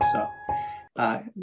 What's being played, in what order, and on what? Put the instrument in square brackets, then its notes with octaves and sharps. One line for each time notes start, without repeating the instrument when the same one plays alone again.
[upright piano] G#5
G#5